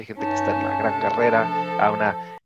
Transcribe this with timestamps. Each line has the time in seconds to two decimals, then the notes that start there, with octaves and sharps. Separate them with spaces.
0.17 G2 C#4 D#4 A5
0.90 C3 A3 D4 A4
1.34 F3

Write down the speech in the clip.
Hay gente que está en la gran carrera, a una